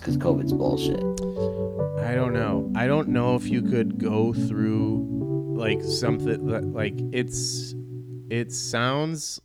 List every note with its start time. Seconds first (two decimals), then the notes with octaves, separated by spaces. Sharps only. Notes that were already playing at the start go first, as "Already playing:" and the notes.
Already playing: E2
0.08 C#3 B3 D4
0.29 C#4 E4
0.52 C#2 D4 F#4
0.73 F#4 A4
0.94 F#3 G4 B4
1.36 G2 A4 C#5
1.79 D3 B4 D5
2.22 D2 G4 B4
2.43 A3 C#4
2.65 G3 B3
3.08 A2 B3 D4
3.50 G3 A3 C#4
3.93 A2 B3
4.36 B2 A3 C#4
4.79 C#2 C#4 E4
5.21 C#3 E4 G4
5.64 F#2 F#4 A4
6.07 D3 D4 F#4
6.49 G2
6.92 B2